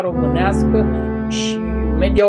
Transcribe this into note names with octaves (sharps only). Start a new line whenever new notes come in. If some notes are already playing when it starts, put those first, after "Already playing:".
D2 C3 B3
A3
C2 C3